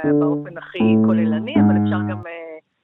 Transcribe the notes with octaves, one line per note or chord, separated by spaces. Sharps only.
D3
A2
G#2